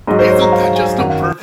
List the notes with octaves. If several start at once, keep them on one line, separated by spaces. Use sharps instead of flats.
G#2 F#3 D#5
C5
C#5
A#5
F5
F5
G#5
G#5
F#2 D#3 F#3 F#5
F5